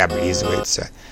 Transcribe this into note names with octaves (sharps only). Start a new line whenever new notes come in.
G#2 F#4
G#3 F#4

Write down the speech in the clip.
облизывается.